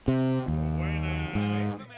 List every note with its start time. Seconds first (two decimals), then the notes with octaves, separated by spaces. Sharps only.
0.08 C3
0.48 D#2
1.35 G#2